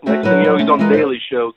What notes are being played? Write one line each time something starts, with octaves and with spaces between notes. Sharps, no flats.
A3 F#4 C5 E5 G5
F#3 E4 B4
F#3
A3 C4 C#4
E3 G#3 F4 A#4 B4
A4 B4 C5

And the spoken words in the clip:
Next thing you know, he's on the Daily Show.